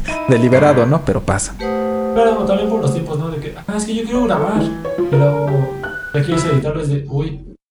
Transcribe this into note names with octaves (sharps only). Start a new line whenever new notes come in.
D#4 E4 D#7
G1 G#2 B4 C7
A3 G4 B4 C5 F#5 D#6
C#5
A4
E3
C#5
F3
A#4
G4
F#6
E4